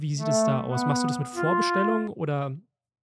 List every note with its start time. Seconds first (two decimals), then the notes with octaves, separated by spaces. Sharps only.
0.15 A3
0.63 B3
1.35 F4